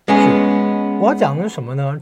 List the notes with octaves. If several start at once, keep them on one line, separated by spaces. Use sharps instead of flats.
G#3 B3 C#4